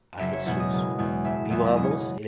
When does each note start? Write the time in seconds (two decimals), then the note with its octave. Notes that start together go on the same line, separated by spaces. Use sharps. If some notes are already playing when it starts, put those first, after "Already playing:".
0.19 F#1 E5
0.33 C#5
0.46 E2 B2 G#3 C#5
0.60 D#5
0.72 F#1
0.98 E2 B2 G#3
1.24 F#1 E5
1.50 E2 B2 G#3 B3 E5
1.77 F#1 D#5
1.84 C#5
1.91 D#5